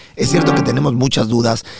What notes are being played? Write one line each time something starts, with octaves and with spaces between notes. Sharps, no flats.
D3 F3 C#4 G4